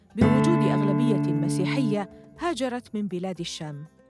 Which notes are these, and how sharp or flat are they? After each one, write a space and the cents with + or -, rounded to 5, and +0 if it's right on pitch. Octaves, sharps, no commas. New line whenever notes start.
D3 -20 A3 +0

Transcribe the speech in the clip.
بوجود أغلبية مسيحية هاجرت من بلاد الشام.